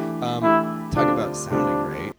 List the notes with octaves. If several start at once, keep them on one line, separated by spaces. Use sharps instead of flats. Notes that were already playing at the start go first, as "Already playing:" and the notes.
Already playing: E3 A3 D4 G4
E3 A3 D4 E4 G4
D2 D3 G3 C4 D4 F4
D2 D3 G3 C4 D4 F4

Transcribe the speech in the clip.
Um, talking about sounding great.